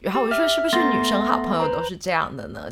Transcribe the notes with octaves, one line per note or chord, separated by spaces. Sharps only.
G4
E5 F6
A3 B3 A4 C6 A6 A#6
B4 C5 A#5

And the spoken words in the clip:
然后我就说，是不是女生好朋友都是这样的呢？